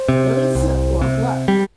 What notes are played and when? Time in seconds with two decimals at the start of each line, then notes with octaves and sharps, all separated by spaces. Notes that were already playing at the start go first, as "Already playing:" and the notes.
Already playing: C5
0.09 C3
0.55 C2
1.02 C3
1.48 G3